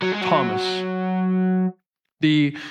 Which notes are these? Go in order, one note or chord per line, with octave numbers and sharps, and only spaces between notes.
F#3
G#3
F#3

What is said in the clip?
Thomas. The